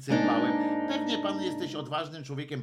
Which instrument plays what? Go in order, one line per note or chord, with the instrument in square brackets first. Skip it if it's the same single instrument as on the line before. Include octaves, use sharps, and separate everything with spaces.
[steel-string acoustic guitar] G#2 A#3 D4 D#4